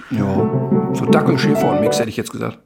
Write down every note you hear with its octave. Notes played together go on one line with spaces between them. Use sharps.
C3
F#3 A3
C3
F#3 A3
C3
F#3 A3
C3
F#3 A3
E5
D3 F#5
D5
A3
B4